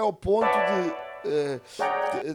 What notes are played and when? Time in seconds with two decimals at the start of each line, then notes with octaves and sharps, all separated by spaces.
0.41 B4 C#5 D5 E5 F#5 A5
1.79 G#4 C#5 D5 F#5 G5 A#5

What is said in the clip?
ao ponto de uh, de,